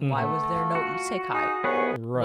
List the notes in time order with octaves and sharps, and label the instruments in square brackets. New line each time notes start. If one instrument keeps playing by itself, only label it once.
[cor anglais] A3 [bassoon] B3
[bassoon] F4
[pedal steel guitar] F#4
[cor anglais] D#4 [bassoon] G#4
[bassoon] C2 [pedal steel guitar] B3 G#4 B4 [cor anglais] C#5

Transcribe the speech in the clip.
Mm-hmm. Why was there no isekai? Right.